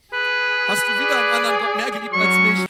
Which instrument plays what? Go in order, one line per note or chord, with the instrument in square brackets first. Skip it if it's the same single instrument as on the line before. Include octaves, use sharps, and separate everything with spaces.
[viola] G#4 [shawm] B4
[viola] G#4 D5
[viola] F#3 C#4 [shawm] C#6